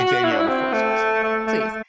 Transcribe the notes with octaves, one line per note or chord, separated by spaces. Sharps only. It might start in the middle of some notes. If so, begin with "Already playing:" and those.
Already playing: F#4
E4
D4
E4
C4
A3
A3
A3
A3